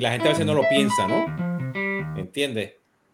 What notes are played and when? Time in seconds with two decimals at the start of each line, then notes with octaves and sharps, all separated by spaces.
0.20 E4
0.36 G#2
0.62 E5
0.76 G#3
0.90 B5
1.08 E4
1.27 D#2
1.39 F3
1.60 C3
1.75 G3
1.99 D#2